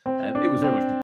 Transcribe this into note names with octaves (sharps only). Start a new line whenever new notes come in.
C4
D4
C4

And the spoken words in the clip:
and it was very much